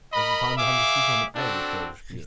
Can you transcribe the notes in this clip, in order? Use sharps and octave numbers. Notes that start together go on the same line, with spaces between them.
A#4 D#5 B5
G#4 E5 F5 D6
C4 D4 F#4 A4